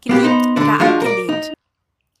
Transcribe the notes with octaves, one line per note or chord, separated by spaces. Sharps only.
A#3 B3 G4
B3 D#4 C5
D3 D4
F3 G#3 D4 F4 F#4
A#4 D5
D#4